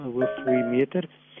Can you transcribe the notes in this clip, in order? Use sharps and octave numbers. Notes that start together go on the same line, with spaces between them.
G#4 C#5 D#5
C#4
D5 E5
B4